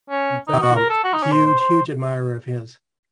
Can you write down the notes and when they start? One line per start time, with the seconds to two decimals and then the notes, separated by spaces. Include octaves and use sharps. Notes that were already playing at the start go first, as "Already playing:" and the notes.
0.10 C#4
0.48 D#4
0.62 F#4
0.76 A#4
0.89 A4
1.04 F#4
1.13 D#4
1.23 C#4
1.32 C5
1.46 C5
1.60 C5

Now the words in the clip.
Well, um, huge, huge admirer of his.